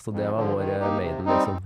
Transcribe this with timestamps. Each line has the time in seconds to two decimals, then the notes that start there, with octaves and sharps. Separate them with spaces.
0.13 F2
0.36 D3 F3
0.58 D#3
0.80 A#3 D#4 G4
1.02 C3
1.26 G3 C4 D#4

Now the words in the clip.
Så det var vår eh, Maiden, liksom.